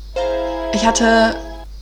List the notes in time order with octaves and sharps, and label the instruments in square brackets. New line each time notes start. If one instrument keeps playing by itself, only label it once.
[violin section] E4 G#4 G#6 [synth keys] C5 F5 A#5